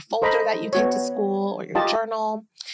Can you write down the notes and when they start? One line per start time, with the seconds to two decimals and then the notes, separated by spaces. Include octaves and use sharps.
0.22 A4 C5 D#5 A#5 B5
0.73 B3 F#4 C#5
1.75 D#4 F4 G4 D#5 A5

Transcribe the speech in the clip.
folder that you take to school or your journal